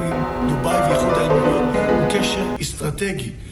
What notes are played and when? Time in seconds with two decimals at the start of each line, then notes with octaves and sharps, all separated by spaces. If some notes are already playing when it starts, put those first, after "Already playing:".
Already playing: B2 C5 E5
0.11 E2
0.42 B2
0.70 E2 D5 F5
0.90 C5 E5
1.00 B2
1.09 B4 D5
1.29 E2 A4 C5
1.44 B3 D4
1.59 D3
1.74 G#3 B3
1.89 F3 G#3 B3
2.18 E2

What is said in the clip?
עם דובאי ואיחוד האמירויות הוא קשר אסטרטגי.